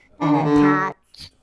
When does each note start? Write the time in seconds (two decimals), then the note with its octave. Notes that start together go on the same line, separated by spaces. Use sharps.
0.20 D4
0.32 D#3
0.44 D3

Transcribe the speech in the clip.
呃，她